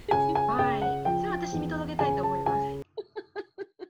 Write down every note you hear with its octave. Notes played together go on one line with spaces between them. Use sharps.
C#3 G#5
G#5
C#3 G5
F#5
F3 G5
E2
C#3 G#5
A5
C#3 G#5